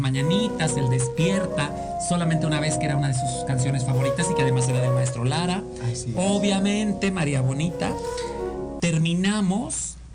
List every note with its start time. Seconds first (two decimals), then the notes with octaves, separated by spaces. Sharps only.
0.15 G#2 F#3 B3 B4
0.65 A#4
1.16 F#2 D#3 G#3 B4
1.32 C#5
1.49 D#5
1.66 F5
2.16 F#2 F3 B3 D#4 F#4
2.67 F5
3.16 F#2 F3 B3 D#4 F5
3.34 B4
3.50 B4
3.67 F5
3.93 B4
4.00 C#5
4.17 F3 G#3 B3 D#4 F#4 A#4
4.68 B4
4.77 D#5
4.85 C#5
5.18 G#2 F3 G#3 B3 F#4
6.14 C#5
6.19 B2 A#3 C#4 D#5
7.20 F#2 C#3 F3
7.70 B4
7.86 A#4
8.03 B4
8.20 F2 C#3 G#3 C#4 F4 A#4
8.38 F#4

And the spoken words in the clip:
mañanitas, el despierta, solamente una vez que era una de sus canciones favoritas y que además era del maestro Lara. Así es. Obviamente, María Bonita. Terminamos,